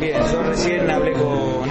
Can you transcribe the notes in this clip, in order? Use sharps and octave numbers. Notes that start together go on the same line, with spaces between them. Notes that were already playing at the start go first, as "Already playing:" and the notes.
D5
A#3 D#5
G3
F3
C#4
C4
C3
A2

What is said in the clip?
bien. Yo recién hablé con